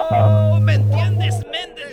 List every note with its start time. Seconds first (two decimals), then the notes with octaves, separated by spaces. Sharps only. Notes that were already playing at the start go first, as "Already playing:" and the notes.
0.11 G#2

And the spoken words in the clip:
¿Me entiendes, Méndez?